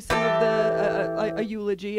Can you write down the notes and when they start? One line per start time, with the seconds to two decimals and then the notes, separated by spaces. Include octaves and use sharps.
0.10 E3 G4 A4